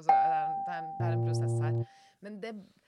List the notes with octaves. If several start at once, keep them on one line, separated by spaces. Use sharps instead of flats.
G5
A#2